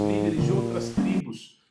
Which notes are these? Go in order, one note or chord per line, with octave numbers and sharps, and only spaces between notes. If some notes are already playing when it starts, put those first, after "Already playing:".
Already playing: G#2
A#2 C#3 E3 G#3
G3 A#3 C#4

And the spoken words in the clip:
líderes de outras tribos.